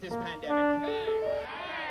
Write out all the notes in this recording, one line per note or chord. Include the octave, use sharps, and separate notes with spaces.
A#3 A#4
D4
A4
A4
D#5
D5